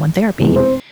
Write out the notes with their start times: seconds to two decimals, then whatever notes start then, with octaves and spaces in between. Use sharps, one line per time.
0.39 F1 E2 B2 G#3
0.56 C4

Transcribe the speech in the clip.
one therapy,